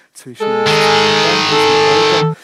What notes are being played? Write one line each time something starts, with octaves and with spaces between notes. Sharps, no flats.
G#3 A4
D#3 G#4
A4